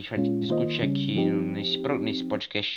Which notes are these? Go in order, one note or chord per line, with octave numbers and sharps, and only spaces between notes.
A#2 G#3 C#4 F4
D#3 A#3 F4 C5 D#5
C#3 G3 C#4
F3 C4 D#4 G4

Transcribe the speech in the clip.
a gente vai discutir aqui nesse, nesse podcast